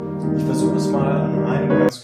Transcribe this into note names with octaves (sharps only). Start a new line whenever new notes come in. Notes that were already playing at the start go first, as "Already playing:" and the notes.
Already playing: D#3 G3 A#3
D#3
G3 A#3
D#3
G3 A#3
D#3 B4 C#5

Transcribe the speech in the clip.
ich versuche es mal an einem ganz